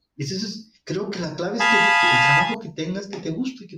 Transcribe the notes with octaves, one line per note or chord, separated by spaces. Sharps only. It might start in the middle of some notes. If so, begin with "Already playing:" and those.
F5 G#5 A5 B5 D#6